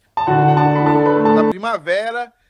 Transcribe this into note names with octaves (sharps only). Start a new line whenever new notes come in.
A5
D3 F#4 F#5
F#5
D4 A4 A5
B5
D4 A4 A5
B4 B5
A3
A4 A5